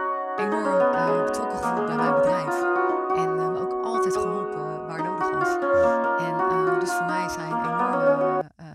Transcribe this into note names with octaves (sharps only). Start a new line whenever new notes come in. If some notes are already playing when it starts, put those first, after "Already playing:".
Already playing: C#4 D#4 F#4
G#4
D#4
C#4
B3
B3
G#3
A#3
G#3
A#3
B3
C#4
D#4
F4
F4
F#4
D#4
F#4
F#4
G#3
D#4
F#4
F4
C#4
A#3
A#3
F#4
F#4
F4
F4
D#4
A#3
A#3
B3
C#4
C#4
F#4